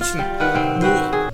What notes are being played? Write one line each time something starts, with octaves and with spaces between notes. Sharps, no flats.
F4
G3
D#3 B4 F#5
C3 C4
C4 F#4 B4 C5
G#4